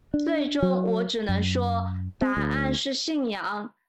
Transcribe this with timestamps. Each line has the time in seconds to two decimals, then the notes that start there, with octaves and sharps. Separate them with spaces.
0.14 D4
0.62 F#3
1.29 F#2
2.22 C4
2.37 D2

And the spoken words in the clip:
最终我只能说，答案是信仰。